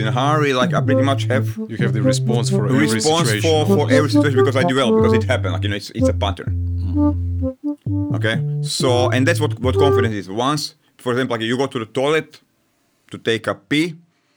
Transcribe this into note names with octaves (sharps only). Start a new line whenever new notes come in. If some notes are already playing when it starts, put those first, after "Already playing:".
Already playing: C3
F3
D3
C3
A2 C4
A3
A3
C3 G3
C4
A3
G3
A3
C3
A2
G2
A2
G3
C4
D4
G4
F3
A3
F2
G2
F2 C4
F2
D4
C4
D4
G2 D4
A2
D3
C3 F4
A2
G2
A2
F2
G2 G4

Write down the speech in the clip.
in a hurry like i pretty much have You have the response for every response situation. for, for almost. every situation because I develop because it happened. Like you know, it's it's a pattern. Mm-hmm. Okay, so and that's what what confidence is. Once, for example, like you go to the toilet to take a pee,